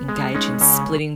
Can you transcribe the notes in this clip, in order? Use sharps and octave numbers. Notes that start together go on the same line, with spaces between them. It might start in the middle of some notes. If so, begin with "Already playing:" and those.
Already playing: B3
G#3
G#3 C#4 D#4
C#3 C#4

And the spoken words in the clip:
engage in splitting